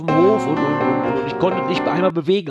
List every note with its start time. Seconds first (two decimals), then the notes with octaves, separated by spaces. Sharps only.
0.08 A#2 C4
0.32 F#3
0.57 A#2 D4
0.80 F#3 C4
1.03 C3 A#3
1.28 F#3
1.51 C3 C4
1.75 F#3 D4